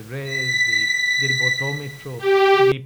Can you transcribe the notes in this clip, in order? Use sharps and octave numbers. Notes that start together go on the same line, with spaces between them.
B6
G4